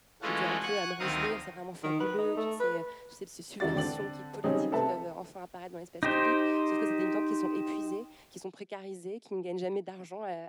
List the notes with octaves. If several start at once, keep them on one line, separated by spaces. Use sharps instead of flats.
E3 G#3 A3 C#4 F4 F#4
F#5 G#5 C#6 F#6
D2 D#3 C4 A#4 F5 D#6
D#3
B4
D#4
A3
B4
E1 C#3 E4 F#4 D5 A6
D3 C4 D5 F#7
C#3 F#3 G3 C4 D#4 G#4
C3 C4 A4 B4 E5 A5
D#4 G4 C5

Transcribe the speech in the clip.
j'étais un peu à me réjouir, c'est vraiment fabuleux, toutes ces, toutes ces, subversions qui, politiques qui peuvent enfin apparaître dans l'espace public, sauf que c'est des militantes qui sont épuisées, qui sont précarisées, qui ne gagnent jamais d'argent